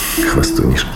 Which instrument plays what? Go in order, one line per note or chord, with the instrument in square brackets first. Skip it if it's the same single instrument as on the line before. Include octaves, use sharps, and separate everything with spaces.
[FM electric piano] E4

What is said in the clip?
Хвастунишки.